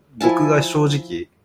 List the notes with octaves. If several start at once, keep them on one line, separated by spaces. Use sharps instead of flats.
F3 E4 G#5 A5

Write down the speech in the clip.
僕が正直